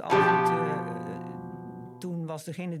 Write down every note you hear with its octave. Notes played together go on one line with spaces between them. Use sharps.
B2 F3 G4